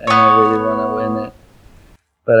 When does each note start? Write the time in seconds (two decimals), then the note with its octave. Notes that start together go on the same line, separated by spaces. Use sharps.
0.07 B3 C#5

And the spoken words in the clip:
and I really want to win it. But